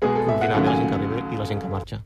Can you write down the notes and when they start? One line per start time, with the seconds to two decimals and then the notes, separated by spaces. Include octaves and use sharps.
0.02 B2 G#3 B3 G#4
0.15 A4
0.29 E5
0.41 F#5
0.54 D#2 C#3 F#3 A3 F#5
0.67 G#5